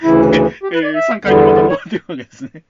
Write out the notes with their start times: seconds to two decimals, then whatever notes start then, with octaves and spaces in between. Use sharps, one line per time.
0.03 D2 C#3 E3 E4
0.63 G4
0.74 B4
0.84 D5
0.95 E5
1.24 E2 D3 G3 B3
1.55 D5
1.70 C#5